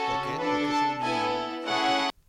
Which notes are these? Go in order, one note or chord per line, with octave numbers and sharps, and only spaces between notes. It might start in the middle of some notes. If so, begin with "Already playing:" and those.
Already playing: C#4 F#4 A4
D4 A4 B4
A5
B3 E4 A4 G#5
A3 C#4 E4 G#4 F#5